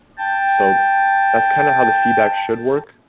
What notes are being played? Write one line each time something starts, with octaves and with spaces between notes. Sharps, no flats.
G5 A5